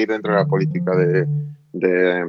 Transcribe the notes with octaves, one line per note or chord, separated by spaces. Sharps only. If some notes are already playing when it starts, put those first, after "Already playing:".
F3
D3
D#3
F3
D#3
D3